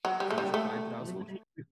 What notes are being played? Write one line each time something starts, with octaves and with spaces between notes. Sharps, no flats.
F#3
G3
A3
G3
A3